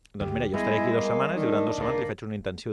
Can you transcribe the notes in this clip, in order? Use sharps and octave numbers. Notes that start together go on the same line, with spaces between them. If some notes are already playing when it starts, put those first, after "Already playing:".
D2 G4
G3 G#3 B3 E4
G#3 A#3
D#3 D4
C#2 G2 A#3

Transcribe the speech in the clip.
doncs mira, jo estaré aquí dues setmanes i durant dues setmanes li faig un intensiu